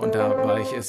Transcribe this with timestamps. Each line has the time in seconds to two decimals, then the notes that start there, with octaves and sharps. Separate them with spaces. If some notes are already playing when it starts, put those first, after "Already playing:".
0.02 A3
0.19 C4
0.38 C4